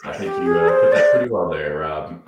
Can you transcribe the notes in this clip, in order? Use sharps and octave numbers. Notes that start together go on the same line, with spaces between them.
G4
G#4
C5
D5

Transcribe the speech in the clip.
I think you uh, put that pretty well there, Rob.